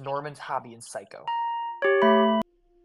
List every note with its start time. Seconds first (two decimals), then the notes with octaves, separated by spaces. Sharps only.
1.28 A#5
1.82 G4 C#5
2.02 A3 B5